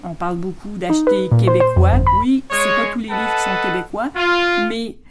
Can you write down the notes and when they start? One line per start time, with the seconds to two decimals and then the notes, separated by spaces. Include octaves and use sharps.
0.90 D#4
1.07 B4
1.31 A#2
1.47 C5
1.60 C5
1.76 F2
1.92 G1
2.07 B5
2.51 G#3 C#5
3.10 A4 B4 D#5 F#5 A5
4.16 F4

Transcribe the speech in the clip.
On parle beaucoup d'acheter québécois. Oui, c'est pas tous les livres qui sont québécois, mais